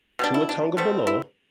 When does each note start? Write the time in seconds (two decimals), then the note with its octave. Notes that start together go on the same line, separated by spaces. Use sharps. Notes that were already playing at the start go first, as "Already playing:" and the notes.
0.19 B2 G3 D4
0.34 E4
0.49 D4
0.77 B2 A3 C4
1.07 E4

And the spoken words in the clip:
Tua Tagovailoa,